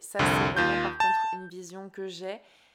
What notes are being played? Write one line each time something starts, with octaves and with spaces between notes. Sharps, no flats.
C2 F2 D3
D#2 F4 G6
A5